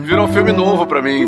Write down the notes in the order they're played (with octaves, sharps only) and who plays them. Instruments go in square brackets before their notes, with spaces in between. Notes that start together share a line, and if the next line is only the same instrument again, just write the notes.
[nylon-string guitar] G2 [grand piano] E4
[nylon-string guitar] G2 [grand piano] E4
[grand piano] F#4
[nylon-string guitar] F#3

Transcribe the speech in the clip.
virou um filme novo pra mim.